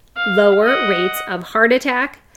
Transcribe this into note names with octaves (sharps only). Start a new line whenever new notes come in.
F5
D#5 F#5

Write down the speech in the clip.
lower rates of heart attack,